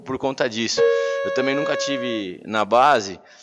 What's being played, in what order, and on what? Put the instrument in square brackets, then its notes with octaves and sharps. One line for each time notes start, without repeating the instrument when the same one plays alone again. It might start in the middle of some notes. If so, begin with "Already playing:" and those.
[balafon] A#4 [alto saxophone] C#5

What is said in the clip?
por conta disso. Eu também nunca tive na base,